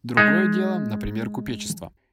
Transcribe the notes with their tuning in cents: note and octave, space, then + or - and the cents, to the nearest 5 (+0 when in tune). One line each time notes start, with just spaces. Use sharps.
G#3 +5 D#4 +15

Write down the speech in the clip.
Другое дело, например, купечество.